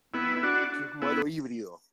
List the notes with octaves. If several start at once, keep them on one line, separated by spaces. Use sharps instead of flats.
B3 E4
E4
D4 F#4
B3 E4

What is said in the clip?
que es un modelo híbrido.